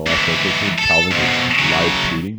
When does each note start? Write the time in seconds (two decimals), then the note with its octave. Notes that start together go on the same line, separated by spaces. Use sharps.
0.07 G#2 E3
0.79 A4
1.11 F2 B2
1.59 C#3 F#3